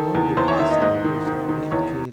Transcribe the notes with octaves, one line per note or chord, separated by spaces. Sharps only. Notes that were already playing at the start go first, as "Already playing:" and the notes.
Already playing: D#3 A4
E2
E2 C5
C#5
D#3 E5
D#5
G#2 D#5
D#3
D#3
D#3
E2 C#5